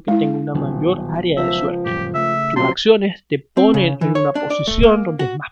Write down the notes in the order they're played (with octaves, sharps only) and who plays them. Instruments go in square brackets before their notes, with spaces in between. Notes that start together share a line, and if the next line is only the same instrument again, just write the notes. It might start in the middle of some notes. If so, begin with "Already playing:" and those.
[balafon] G#3 E4
[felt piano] D#1 [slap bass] B1
[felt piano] C#2 F3 [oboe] E5
[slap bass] D#1 F#2 [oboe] G4
[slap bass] C#3 A3 [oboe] E5
[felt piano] C3 F3 F#3 [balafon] C#4 [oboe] C6
[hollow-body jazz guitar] C4
C#3
E3
C#5
D4
D5
A3
A#3
F#4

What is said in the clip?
que tenga una mayor área de suerte tus acciones te ponen en una posición donde es más